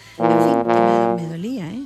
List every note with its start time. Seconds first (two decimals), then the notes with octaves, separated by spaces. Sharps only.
0.19 A#2 E3
0.65 A#2 F3